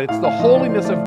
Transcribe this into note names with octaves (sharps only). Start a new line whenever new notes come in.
A2 F5
A3 F5
F3 D#5
A2 D5
A2 C5
A3 D5